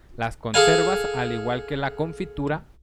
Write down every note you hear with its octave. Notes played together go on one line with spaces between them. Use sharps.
G#4 A4 F5 G#5